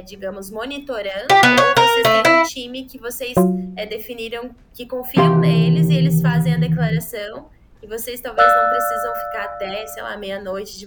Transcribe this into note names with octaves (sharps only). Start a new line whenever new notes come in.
G4
B3
C#5
A#4
A3
E4
F#3 F4
D#2 C3 E3 G4 F5 C6
D5 F5 E6 F#6 A6